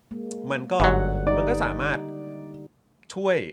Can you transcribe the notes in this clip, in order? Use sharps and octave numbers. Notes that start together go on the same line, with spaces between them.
G#3 A#3
G1 G#2 D3 F#3 G3 F#5
G3 D#4 D5